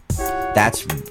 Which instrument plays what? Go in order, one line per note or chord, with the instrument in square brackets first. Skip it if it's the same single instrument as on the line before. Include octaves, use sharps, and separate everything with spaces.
[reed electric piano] E4 G4 [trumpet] C#5 [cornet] F#5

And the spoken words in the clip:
that's